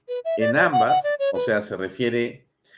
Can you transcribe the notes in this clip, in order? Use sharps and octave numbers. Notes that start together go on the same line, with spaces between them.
B4
E5
D5
D5
F#5
F#5
D5
C#5
B4